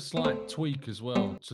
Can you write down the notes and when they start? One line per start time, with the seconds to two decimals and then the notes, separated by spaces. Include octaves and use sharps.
0.17 B3
0.25 A3 C4
1.16 G3 B3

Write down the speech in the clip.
slight tweak as well to